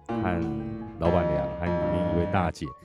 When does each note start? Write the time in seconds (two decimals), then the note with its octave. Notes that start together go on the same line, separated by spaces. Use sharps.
0.09 A#2
0.14 A2
1.05 F2
1.66 F2
1.81 G2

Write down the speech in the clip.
和老板娘，和里面一位大姐，